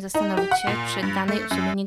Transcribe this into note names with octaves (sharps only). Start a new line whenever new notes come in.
D#4
G4
F#5
A#2
G2
A3
F#2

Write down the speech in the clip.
zastanowić się, czy danej osobie nie